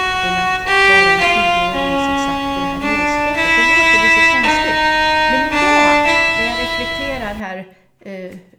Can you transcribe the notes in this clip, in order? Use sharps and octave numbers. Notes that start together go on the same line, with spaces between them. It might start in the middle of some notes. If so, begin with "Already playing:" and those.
Already playing: F#4
G4
F4
C#4
D4
E4
D#4
D4
E4